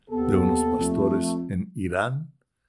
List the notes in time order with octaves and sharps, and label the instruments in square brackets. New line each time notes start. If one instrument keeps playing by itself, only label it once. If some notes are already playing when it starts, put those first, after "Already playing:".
[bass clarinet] D#2 [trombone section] C3 G4 A4 [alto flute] B3
[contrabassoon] F2 [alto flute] A3